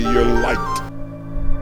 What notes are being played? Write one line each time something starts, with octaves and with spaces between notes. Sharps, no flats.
G4 E6
G4
A4
A#4 G6
F6
D6
C6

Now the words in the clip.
your light